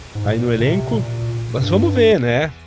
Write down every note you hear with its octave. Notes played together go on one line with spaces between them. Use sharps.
G#2
A#2
C3
A#2
G2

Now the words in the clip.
aí no elenco. Mas vamos ver, né?